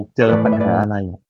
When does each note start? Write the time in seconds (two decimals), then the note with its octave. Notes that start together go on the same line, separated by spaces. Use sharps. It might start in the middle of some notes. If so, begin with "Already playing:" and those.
0.21 C#5
0.28 A2 E3 A3 B4 D5
0.45 B4 D5
0.52 E5
0.60 B4 D5